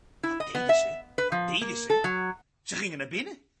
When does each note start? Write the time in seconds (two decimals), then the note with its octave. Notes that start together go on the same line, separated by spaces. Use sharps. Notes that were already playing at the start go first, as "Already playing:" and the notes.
0.23 E4
0.40 D#5
0.55 B3
0.69 E5
1.18 B4
1.32 F3
1.61 A#3
1.90 A4
2.04 F#3